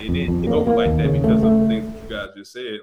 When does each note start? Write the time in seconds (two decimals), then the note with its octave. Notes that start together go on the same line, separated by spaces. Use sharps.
0.09 F2
0.28 F2
0.47 A#3
0.67 A#3
0.86 D#2
1.05 C#3
1.24 A3
1.43 A3